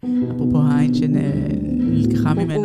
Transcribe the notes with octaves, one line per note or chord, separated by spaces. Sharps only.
B3
B2
B2
C4
D3
D3
G3
D2
C4
B3
A2
F#4
E3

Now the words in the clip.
אפרופו העין שנלקחה ממנו.